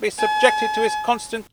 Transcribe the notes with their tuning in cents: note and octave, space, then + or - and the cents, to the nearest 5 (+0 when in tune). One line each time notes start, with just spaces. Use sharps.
G#5 +40